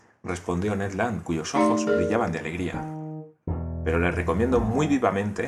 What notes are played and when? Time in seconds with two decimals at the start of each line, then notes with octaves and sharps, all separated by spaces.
1.55 A3 D#4 G4 D5 F5 C6
1.87 G#4 A#4 D5
2.74 D#3
3.47 E2 B2
4.51 F1 E2 G3 C4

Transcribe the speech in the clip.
respondió Ned Land, cuyos ojos brillaban de alegría. Pero le recomiendo muy vivamente,